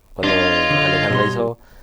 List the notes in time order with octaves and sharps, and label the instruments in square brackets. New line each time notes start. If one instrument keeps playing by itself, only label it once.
[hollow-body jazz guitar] D4 [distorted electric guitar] F4 [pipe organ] C#5 D#5
[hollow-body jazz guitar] D3
B2 G3 C6